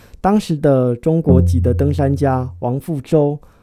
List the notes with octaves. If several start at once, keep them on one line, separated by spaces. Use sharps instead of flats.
F2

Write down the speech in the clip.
当时的中国籍的登山家王富洲、